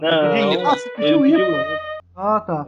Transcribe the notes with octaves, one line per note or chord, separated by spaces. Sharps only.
A#4
B4
D5
D#5